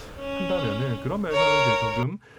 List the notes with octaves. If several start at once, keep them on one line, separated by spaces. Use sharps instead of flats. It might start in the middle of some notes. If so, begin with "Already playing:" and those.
C#4
A#4 C#5